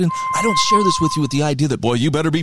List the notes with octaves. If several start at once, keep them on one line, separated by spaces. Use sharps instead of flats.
C6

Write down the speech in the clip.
And I don't share this with you with the idea that, boy, you better be